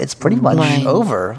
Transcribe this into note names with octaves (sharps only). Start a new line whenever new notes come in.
C3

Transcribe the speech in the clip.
It's pretty much Right. over.